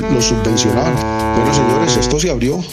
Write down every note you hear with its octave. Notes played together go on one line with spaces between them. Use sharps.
A3
B2
B2
A2
B2